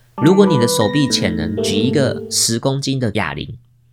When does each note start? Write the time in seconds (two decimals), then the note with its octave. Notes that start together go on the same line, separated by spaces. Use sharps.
0.18 D#3 G3 A5 D6
0.43 B4 B5
0.81 B3 A#6
1.10 A2 D#4
1.57 G#2 A3 A#3 G4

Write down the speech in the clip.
如果你的手臂潜能举一个十公斤的哑铃，